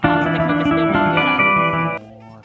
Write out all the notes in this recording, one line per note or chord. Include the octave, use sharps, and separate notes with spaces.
E3 D4 F4
E3 E4
E3 E4
D4
E3
D4
E3 E4
G3
D4 F4
E3
C4 B4 D5
G3 B4 D5
E3
E3